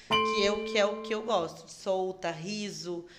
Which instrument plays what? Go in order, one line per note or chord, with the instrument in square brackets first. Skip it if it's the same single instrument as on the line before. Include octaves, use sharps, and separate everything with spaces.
[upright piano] A3 C6 D7 F#7